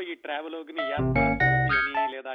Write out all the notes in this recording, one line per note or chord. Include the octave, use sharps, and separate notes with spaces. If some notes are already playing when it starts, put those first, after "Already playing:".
E5
A1 C3
G#1 A#3 C#4 C#7
C2 G3 F#5 A#6
D#6 F6 G6 G#6 C#7
E5 A5